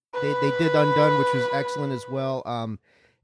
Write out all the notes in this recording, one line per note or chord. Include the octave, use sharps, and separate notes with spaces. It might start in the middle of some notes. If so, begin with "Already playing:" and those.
B4 B5